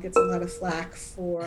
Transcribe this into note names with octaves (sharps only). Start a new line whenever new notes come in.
A#4